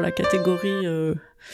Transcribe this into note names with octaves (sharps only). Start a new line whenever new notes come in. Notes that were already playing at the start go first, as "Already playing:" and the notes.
Already playing: C5
D5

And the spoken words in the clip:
la catégorie euh,